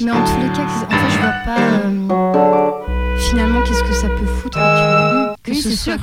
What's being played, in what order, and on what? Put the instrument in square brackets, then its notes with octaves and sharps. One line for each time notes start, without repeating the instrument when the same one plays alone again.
[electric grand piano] A2 D3 F#3 A5
A1 G2 D#3 A6 E7
F#5 F#6
D#3 G3 A#3 C5
[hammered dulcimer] F#3
D3
D6
[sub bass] B1 [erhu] B4
[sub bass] D#3 [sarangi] G#3 [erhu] E6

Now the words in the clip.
Mais en tous les cas, en fait, je vois pas. euh, finalement, qu'est-ce que ça peut foutre, tu vois Mmh. que Oui, ce soit sûr.